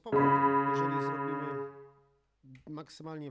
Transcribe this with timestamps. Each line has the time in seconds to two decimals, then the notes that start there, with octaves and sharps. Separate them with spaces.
0.12 C#3 B5